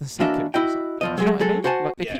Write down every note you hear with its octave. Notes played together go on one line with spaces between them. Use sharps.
E3 A#3 D4 F#4 D#5 E5
E4 F#4 D#5 G5
E2 F3 D#5
F#3 G#3
F#3 G#3 G#4 A4
F#4 C5 F#5 G#5 A5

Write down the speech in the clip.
II or something? Do you know what I mean? Like, they Yeah.